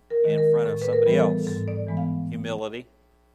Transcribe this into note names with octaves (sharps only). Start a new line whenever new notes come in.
A#4
D#3 G#3
A#4
A2 A4
B4
A#4
E3 G3 B3
A4
G#2 A4
D5
E3 G#3 B3
F5